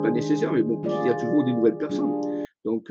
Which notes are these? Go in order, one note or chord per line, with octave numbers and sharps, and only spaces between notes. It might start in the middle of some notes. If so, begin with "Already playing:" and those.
Already playing: D#3 G#3 D4 G#4 C5
G3 A#3 F4 G#4 D5
G3 A#3 D4 F4 G#4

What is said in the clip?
pas nécessaire, mais bon, il y a toujours des nouvelles personnes. Donc